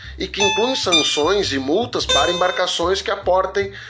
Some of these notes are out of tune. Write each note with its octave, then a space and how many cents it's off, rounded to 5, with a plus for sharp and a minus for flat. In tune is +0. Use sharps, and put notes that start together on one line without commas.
A5 -20
D6 +40
C5 -30